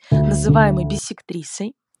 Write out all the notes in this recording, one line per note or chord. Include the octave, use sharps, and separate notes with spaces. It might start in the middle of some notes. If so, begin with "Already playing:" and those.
D2
D3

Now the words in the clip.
называемой биссектрисой,